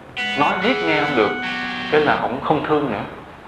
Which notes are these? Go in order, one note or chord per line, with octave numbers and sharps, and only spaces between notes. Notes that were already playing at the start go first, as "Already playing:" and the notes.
G#3 B3 F#5
E3 G#4
B3
F#3 G4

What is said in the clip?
nói riết nghe không được, cái là ông không thương nữa.